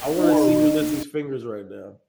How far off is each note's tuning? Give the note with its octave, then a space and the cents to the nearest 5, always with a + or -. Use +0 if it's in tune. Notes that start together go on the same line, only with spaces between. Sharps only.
D#4 -40